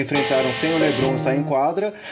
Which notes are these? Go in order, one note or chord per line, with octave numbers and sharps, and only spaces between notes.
A3 C4 A4 G#5
F#4 C#5 D5
D#3 F4 G4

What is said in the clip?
enfrentaram sem o LeBron estar em quadra,